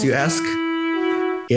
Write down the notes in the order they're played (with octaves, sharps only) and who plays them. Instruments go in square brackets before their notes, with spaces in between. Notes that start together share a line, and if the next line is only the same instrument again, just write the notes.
[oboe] E4
[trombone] F#4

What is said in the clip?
you ask? He